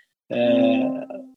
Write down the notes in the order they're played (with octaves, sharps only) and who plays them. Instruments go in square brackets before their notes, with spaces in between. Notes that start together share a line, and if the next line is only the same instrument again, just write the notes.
[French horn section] C3 D#3 C4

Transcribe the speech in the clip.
é,